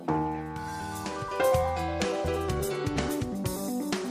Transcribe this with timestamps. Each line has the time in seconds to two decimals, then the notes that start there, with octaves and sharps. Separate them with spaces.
0.08 D#2
1.40 C5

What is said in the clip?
humanidad.